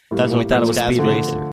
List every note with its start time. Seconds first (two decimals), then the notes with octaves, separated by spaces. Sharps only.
0.11 A2 G3 A#3
0.55 A#2 F3 A3
0.98 D3 F3 A3